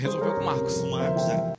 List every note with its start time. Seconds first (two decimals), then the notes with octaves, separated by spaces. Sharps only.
0.05 G3 G#4 C5
0.21 G3 A#4 C#5
0.37 C#2
0.53 C3
0.69 F2
0.84 F2
0.99 G1 C5 E5
1.15 E3 E5 G5
1.31 G3 E5 G5